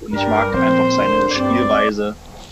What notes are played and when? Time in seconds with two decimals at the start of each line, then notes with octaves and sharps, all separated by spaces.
0.12 G2 G3 D4 A#4
0.52 A#2 F3 C4 C5
0.92 D2 D3 A#3 D4
1.32 G2 G3 C4 D5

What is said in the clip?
Und ich mag einfach seine Spielweise.